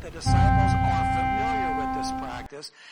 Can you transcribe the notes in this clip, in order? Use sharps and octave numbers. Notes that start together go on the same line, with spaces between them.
A#1 F#2 B2 C4